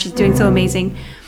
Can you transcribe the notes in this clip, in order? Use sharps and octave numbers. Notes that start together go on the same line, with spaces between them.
C#2 C3 D#3 F#3 B3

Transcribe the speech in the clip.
She's doing so amazing.